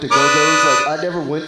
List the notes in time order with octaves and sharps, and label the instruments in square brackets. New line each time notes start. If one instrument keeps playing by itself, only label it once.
[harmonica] D4 B4 D#6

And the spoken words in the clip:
to go-go's. Like I never went